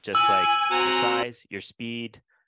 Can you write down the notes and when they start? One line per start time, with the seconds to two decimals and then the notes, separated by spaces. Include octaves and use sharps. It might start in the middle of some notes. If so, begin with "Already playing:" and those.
0.15 G#5 E6
0.71 C4 F#4 A#5